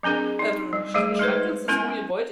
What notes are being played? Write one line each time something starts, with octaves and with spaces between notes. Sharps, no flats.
F#3 C4 D4 G#4 A#4
D#4
G3
F#3 G3 A3 G#4
G#3 D#4 B4 C5
G#3 B3 C#4 E4 A#4 G#5